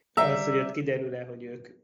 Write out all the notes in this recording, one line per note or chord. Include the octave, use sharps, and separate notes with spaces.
G3 E5 A#5 E6